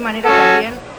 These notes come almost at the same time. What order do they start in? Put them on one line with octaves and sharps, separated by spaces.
A4 C#4 F#4